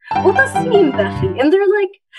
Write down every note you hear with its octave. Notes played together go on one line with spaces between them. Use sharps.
A5
G2 G5
A5
G5
E3 G3 G5
F5
G2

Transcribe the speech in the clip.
وتصميم داخلي and they're like